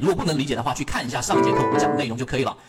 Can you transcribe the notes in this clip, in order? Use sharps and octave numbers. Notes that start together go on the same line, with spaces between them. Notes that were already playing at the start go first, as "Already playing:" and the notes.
A2 C3 G3
A4 B4
G#2 D3